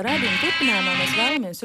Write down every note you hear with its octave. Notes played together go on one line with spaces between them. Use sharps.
G2
C#4 C5
E4
C4
C3 G#4
D#4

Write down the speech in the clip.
redzījuma turpinājumā mēs vēlamies